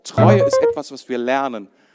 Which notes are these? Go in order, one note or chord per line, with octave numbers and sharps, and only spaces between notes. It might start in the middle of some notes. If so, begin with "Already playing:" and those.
A#2 G#3 E5
C#5
C#5
C5
A#4